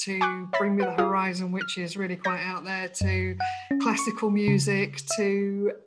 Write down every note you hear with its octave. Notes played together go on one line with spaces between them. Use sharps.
G#5 C#6 D6 F#6
C#5 E5 B5 A6 B6
B4 F#5
F4 G#4 F5 D#6
F6
C#5 G6 A#6
F#2
F#5
C#4
C#6
C#3
E5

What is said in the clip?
to Bring Me the Horizon, which is really quite out there, to classical music, to